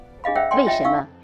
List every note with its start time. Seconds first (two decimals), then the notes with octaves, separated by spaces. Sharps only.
0.24 D4 G#4 D#5 F5 B5
0.35 C5 C#5 E5 F#5 G5 E6
0.51 D5 G5 G#5 C6
0.66 F4 C#5 D#5 E5 G5
0.84 D#4 F5 C#6 E6